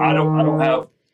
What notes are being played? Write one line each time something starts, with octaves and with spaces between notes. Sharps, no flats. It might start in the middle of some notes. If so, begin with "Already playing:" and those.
Already playing: D#3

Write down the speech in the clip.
I don't I don't have